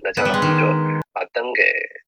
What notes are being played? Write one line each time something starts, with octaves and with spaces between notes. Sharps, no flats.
B3
G3
G#3
D#3